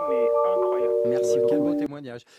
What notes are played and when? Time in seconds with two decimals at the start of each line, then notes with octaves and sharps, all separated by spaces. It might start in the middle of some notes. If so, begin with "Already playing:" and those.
Already playing: D5 A5 D6
0.08 A#4
0.32 D5 A5 D6
0.56 F#4
0.80 A#4 D5
1.04 F#4
1.28 A#4 D5
1.51 D4